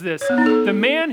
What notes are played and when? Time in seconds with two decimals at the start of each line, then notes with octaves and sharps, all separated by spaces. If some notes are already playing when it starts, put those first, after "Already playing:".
0.21 C#5
0.30 B3
0.38 D#4
0.46 A4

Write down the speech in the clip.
this The man